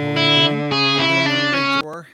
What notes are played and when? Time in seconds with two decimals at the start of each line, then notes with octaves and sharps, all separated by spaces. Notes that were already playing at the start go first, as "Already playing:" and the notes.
Already playing: D3
0.17 E4
0.71 C#3 G#4
0.99 E4
1.26 D4
1.53 C#4